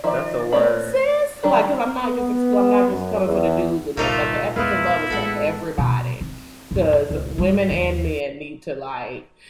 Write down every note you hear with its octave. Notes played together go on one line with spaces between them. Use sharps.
D#3 F3 E4
A3 C4 C#5 D5 B5
D#3 F#3 G3 D4 G4
B3
F#2
E2
G1 C2 A#2 A3 D#4 F5
B1 E2 G#3 B3 E4 F4
A1 G#3 A4 F#5
B2
C4
E2 A#2
D#1 C#2
G#2 G3
D#2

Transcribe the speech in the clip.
That's a word. sis. Like, cause I'm not just I'm not just coming for the dudes in this. Like, the ethics of love is for everybody. Cause women and men need to like,